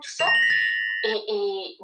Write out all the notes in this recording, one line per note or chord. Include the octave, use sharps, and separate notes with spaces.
F7
A#6
F#7
B6
A6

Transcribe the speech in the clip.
tout ça. Et,